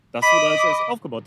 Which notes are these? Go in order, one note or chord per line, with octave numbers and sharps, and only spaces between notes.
D#5 B5 D6